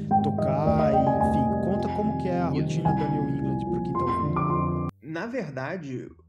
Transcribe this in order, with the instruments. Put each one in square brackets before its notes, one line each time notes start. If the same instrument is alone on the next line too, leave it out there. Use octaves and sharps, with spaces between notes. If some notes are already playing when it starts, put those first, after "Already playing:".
Already playing: [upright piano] G#2 D#3 G3
G#2 G5
D#3 G3 D#5
D2 D5
D#5
C3 G3 G5
G#5
D2 G#5
C3 G3
F2
C3 D#3 G3
F2
C3 D#3 G3
C2 G#5
A#2 F3
C2
A#2 F3
F2 C6
C6
D3
F3
D6
F2 C6